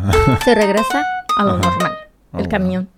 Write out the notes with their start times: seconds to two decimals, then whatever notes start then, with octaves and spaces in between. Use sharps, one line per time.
0.13 A4
0.41 A5
0.61 D#4
0.77 C5
0.90 F#5
1.29 D#6
1.63 C5
1.80 D#5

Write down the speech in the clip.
se regresa a lo normal, oh, el camión.